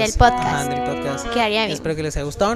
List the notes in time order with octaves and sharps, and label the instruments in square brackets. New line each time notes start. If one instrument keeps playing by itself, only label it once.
[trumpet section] B3 [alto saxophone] F#4
[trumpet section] B3
[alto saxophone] E4
C#4
A#3